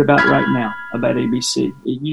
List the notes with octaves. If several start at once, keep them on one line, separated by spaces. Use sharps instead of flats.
B5 F6 G#6 B6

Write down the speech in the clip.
about right now about ABC. You